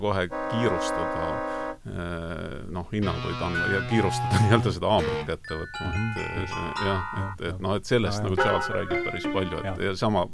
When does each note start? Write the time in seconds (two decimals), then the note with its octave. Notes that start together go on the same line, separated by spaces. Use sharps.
0.31 C4 D#4 B4 C#5
3.03 B2
3.55 F#6
3.90 G#5
4.99 D2 A#4
5.44 F#6 A6
5.74 G#5 F6 F#7
5.93 F#6 C7 D#7
6.16 A5 B6 D7 E7
6.51 A5 C6 D6
6.76 A#5 B5 D#6 F6 F#6 A#6
8.37 G4 G#4 C5 A#5 E6 F#6
8.72 C#5
8.91 F4 C7
9.24 D4